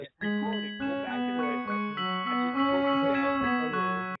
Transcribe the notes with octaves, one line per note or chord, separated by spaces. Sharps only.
G#3 G#6 B6 F#7
G#6 B6 F#7
C#4 F#6 E7
B3 F#6 E7
C#6 F#6 C#7
G#3 C#6 F#6 C#7
F#3 E6 B6 F#7
B3 E6 B6 F#7
C#4 C#6 E6 B6 F#7
C#6 E6 B6 F#7
G#6 B6 E7
B3 G#6 B6 E7
F#3 C#6 F#6 E7